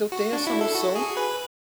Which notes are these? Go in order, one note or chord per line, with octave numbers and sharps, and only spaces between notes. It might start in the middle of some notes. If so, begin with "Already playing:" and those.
F#4
D4
E4
A4
F#4
G#4
B4